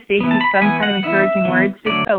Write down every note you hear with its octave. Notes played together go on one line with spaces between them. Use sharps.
E3 B3
A5
B5
B5
E3 B3 G#5
F#5
E3 B3 E5
E3 B3
D3 F#3 A3 D5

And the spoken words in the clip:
Stacy some kind of mm-hmm. encouraging words, just so